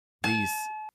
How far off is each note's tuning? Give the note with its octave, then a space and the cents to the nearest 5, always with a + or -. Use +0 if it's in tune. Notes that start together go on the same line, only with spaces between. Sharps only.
A5 -40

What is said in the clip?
these